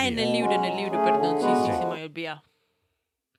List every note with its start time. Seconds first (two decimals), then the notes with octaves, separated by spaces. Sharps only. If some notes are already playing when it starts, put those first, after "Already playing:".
0.14 B2
0.40 G#3 C#4 F#4
0.65 F#3
0.90 A3 C#4 G#4
1.16 D3
1.40 G#3 B3 F#4 B4
1.66 F3